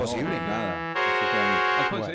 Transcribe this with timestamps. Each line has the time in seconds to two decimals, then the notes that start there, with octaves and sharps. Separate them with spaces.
0.23 E3
0.95 F#4 G#4 A#4 C5 C#5